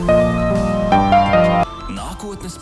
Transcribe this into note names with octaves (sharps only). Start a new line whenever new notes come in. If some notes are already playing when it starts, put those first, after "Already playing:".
Already playing: F3
A#2 D#5
G3
G2 G5
F5
F3 D#5